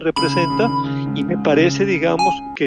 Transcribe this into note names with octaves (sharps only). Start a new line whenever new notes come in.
C#3 B5
D#3
C#3
D#3
C#3
G#2
G#2
C#3
G#5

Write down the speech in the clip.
representa y me parece, digamos, que